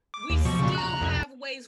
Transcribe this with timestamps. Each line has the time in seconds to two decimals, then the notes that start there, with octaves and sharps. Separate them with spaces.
0.14 D6
0.30 D#2
0.45 B2 F3 C#6
0.59 A#2 C#3
0.75 A#5 F#6
1.01 C2 F2